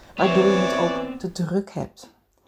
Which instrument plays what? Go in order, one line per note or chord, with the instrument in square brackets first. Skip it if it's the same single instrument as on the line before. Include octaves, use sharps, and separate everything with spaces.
[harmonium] E3 [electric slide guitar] B3 C4 [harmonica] C#5 D5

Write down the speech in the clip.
waardoor je het ook te druk hebt.